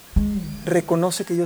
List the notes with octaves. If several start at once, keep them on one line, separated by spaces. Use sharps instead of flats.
G#3
D3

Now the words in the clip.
Reconoce que yo